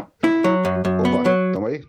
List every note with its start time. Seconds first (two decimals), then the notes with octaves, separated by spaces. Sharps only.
0.24 E4
0.44 F#3
0.65 F#2
0.85 F#2
1.05 B3
1.26 F#3